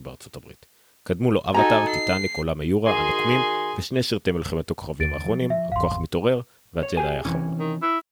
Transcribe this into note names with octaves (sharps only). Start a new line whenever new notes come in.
D#4 F#4 A4 G#5 A#5
C7
D#3 F#4 G#4 G#5 C6
D#2 D3 A6 D7
F3 F#3
F3 E5
G#1 E2 F5 C6
C#5
G4 G#4 G#5
C3 E3 C#4
D#3
E4